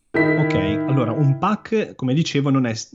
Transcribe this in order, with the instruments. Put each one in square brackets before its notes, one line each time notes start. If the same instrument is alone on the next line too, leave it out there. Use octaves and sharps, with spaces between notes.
[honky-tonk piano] D#3 E4 B6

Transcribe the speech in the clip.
Ok, allora un PAC, come dicevo, non è